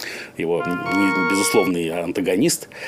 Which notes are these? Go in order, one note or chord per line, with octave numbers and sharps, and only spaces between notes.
F4
A#4 C#6